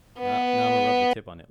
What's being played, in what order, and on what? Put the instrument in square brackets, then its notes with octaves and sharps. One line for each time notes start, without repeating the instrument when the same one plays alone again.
[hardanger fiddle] B3